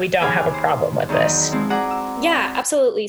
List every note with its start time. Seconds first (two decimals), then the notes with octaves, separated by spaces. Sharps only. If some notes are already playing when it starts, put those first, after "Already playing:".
0.20 D#2 G#4 F5 G#5 B5 D6
0.54 C5
1.09 E2 D#3 F#3 D#5 G6
1.52 F3 G#3 C4 E4
1.70 F#4 G#4 D5 F#5 A#5 D6
1.91 E6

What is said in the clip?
we don't have a problem with this. Yeah, absolutely.